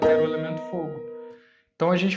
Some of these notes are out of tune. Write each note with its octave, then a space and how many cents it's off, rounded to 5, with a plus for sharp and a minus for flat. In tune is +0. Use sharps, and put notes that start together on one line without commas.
B3 +0 A#4 +0 D#5 +20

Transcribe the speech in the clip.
que era o elemento fogo. Então a gente